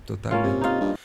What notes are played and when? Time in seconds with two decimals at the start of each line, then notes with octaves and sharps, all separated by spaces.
0.31 A#3 C#4 F4
0.43 C3
0.61 D#4 F4
0.81 G2